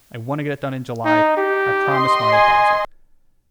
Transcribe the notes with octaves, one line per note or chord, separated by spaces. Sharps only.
D#4
G4
D#5 C6
G#5